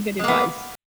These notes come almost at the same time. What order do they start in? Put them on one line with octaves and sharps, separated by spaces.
G#3 A#3 B3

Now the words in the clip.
good advice.